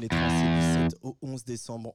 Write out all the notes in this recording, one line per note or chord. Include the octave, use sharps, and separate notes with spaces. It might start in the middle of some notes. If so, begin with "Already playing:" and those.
E2